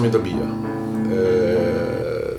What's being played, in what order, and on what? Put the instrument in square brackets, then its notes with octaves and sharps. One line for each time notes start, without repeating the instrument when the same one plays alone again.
[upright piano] E1 [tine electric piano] A2
[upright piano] E1 [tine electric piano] A2 C#3
[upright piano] D2 [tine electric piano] A2 C#3
[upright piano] D2
D2
E1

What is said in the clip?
mnie dobija. E,